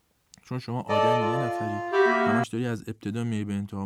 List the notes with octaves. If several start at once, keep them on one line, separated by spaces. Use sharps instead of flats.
A4 D5 D#5
F4
F#4 G4 E5 B5
A#3